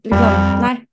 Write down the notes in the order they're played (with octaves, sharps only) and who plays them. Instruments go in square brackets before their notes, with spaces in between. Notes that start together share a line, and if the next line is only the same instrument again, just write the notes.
[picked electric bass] F2 [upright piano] G3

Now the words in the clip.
liksom Nei,